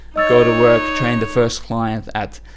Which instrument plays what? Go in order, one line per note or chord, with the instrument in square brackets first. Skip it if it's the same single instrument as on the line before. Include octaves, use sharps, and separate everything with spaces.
[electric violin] D#4 C#5 [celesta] D#5 E6 A6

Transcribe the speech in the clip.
go to work, train the first client at